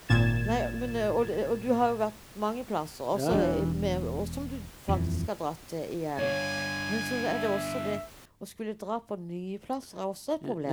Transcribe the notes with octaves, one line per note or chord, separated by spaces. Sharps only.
G#1 A#2 G#6 A6 E7
E1 E2 D4
D#1 F2 E3
G2 D3 C#5 F5 G#5
E5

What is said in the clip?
Nei, men, eh, og, og du har jo vært mange plasser, også, Ja, ja. Med, og som du faktisk har dratt til igjen. Men så er det også det å skulle dra på nye plasser er også et problem.